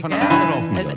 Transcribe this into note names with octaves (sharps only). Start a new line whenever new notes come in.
F#2
G2
E3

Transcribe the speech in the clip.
van anderhalf miljard.